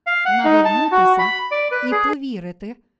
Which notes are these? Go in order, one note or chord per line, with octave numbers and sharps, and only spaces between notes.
F5
F#5
D#4
A5
F#4
B5
D5
B4
G#4